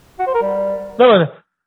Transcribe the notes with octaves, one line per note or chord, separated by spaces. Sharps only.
F#4
C5
A#4
G3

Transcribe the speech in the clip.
那么呢，